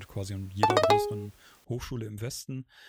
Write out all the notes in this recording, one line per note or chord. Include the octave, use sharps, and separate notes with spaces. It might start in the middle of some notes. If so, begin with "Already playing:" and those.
A5
F#4
D#5
E5
G#4